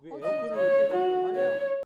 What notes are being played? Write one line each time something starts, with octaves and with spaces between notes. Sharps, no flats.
D#5
C#5
F#4
C#5